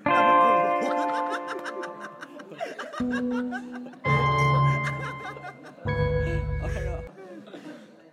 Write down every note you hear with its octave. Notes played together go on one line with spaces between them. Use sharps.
D4 F4 C5
B3
A1 D2 C#3 C6
G#1 D2 B4 G#6 C#7